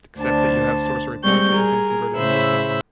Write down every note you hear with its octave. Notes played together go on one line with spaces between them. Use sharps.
D2 D4 C5 A5
G3 G#3 C4 C#6 G6
G#4 A#4
A2 C#3 C5 E5 B5 E6